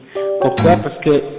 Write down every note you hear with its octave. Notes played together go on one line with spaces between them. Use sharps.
G4 D5
F#4 C#5 G5
E2 G#2 A#3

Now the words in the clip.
Pourquoi Parce que